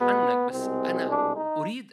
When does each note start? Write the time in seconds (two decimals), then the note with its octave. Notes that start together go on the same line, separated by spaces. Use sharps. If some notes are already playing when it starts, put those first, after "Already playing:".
Already playing: B2 G#3 B3
0.51 C2 B2 G#3 C4
1.07 D4
1.36 D#4